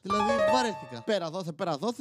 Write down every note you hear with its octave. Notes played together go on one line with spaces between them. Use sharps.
D6
G#5
C#5
D#5
A5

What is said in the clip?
Δηλαδή βαρέθηκα. Πέρα δόθε, πέρα δόθε.